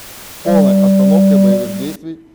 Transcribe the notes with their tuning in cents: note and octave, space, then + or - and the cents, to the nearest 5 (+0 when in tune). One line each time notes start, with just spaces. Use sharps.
G3 -15